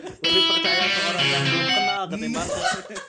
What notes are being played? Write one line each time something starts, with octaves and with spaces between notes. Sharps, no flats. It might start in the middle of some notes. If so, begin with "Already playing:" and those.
E4
F#4
G3
C#3
C4
F#5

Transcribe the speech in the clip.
lebih percaya ke orang yang belum kenal ketimbang ke